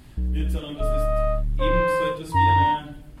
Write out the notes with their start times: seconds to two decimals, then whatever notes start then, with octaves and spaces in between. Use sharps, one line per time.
0.17 B1
0.79 D1 D#5
1.60 C5
2.34 F#2 A#5